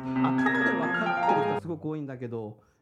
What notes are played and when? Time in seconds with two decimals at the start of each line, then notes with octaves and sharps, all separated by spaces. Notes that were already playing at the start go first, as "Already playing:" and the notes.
Already playing: C3
0.16 C3
0.38 C3 G#6
0.46 A#6
0.55 G#6
0.61 A#3
0.83 F3 G#6
0.94 F6
1.05 F3 G5
1.17 F5
1.23 A#5
1.28 G#3 G#5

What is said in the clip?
頭で分かってる人はすごく多いんだけど、